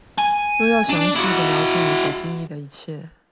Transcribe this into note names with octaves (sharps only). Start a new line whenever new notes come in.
G#5
D4
E4 F#4